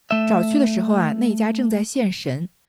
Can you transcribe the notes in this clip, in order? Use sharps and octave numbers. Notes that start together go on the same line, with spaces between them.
A3 E5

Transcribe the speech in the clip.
找去的时候啊，那家正在献神。